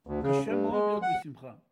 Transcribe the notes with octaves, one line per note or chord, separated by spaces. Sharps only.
D2
C#3
G2
G#3
F#5